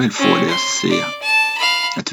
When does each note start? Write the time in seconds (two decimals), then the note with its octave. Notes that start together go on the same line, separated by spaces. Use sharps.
0.19 C4 C#4
0.49 C6
0.90 D5
1.22 A5
1.57 F5 B5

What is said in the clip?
vill få dig att se att